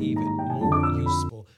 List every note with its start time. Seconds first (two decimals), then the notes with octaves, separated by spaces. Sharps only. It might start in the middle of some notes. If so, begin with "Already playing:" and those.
Already playing: G#2 D#3 G3 A#3
0.16 A#5
0.27 A#5
0.39 G5
0.50 G#5
0.61 F2 D3 F3 A5
0.72 D6
0.83 E6
1.06 B5